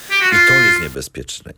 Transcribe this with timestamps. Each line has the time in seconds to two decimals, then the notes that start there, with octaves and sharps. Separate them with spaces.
0.11 G4
0.21 F#4
0.31 F4